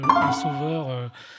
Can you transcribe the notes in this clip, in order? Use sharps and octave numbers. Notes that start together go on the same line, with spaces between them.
D6
C6
F5
B5
F#5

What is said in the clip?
un sauveur